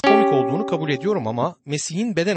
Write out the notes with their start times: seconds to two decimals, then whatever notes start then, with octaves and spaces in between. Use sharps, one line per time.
0.04 C#4 G4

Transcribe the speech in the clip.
komik olduğunu kabul ediyorum ama Mesih'in beden